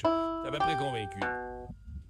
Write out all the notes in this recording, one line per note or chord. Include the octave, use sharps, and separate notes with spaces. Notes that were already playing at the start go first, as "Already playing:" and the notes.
E4
G4
B2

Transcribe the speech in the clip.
chose. Je à peu près convaincu.